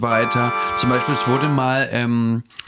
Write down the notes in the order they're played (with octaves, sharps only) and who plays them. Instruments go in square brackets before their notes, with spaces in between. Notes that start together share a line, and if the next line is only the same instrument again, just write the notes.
[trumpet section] G3 F4 A4 [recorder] D6